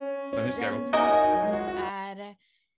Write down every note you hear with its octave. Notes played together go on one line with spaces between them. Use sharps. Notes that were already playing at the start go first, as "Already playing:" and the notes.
Already playing: C#4
C#4
D#4 A#4 D#5 G#5
F#4
D#4
D#4
F#3
G#3
F#4
F#4